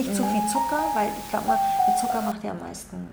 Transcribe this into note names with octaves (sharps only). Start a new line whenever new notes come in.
G#5
A#5
G#5
A5
G5
F#5
F5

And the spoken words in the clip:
nicht zu viel Zucker, weil ich glaube mal, mit Zucker macht ihr am meisten,